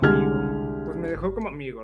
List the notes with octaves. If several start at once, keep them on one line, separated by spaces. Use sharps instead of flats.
C2 D3 G#3 G4 F6 G#6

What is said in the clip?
amigo. pues me dejó como amigo.